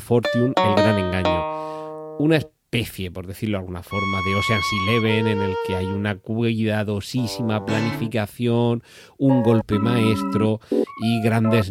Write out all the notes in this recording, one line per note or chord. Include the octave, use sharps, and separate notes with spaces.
D5
F#3
D#4
D#3
C#6
A#4
G2
F#2 D3 A3 C4 C#4 E4
C#5 G#5 A#5
G3 C#4 B5 E6
A#3 C#4 D4 F#4 G#4 B4
C#6
F5
C#5 E5 A5 C6 E6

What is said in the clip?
Fortune, El Gran Engaño. Una especie, por decirlo de alguna forma, de Ocean's Eleven, en el que hay una cuidadosísima planificación, un golpe maestro y grandes